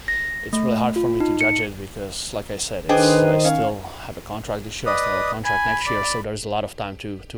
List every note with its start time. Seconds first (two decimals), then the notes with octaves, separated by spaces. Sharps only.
0.08 A#6
0.53 A3
0.96 F4
1.20 D#4
1.41 C#7
2.89 D#3 D4 G#4 B4 C5 D#5 G5
3.44 C#4 F5
4.86 B4 D5 D#5 D#6
5.45 G#5 B5
5.87 D5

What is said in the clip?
It's really hard for me to judge it because, like I said, it's I still have a contract this year. I still have a contract next year, so there's a lot of time to to